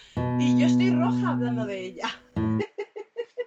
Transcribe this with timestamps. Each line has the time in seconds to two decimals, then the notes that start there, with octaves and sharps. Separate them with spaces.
0.17 B2
2.36 A2